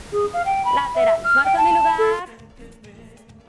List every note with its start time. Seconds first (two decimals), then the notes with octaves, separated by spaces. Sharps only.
0.12 G#4
0.33 F5
0.46 G5
0.65 B5
0.95 E5
1.24 F6
1.45 G5
1.57 A5
1.98 A4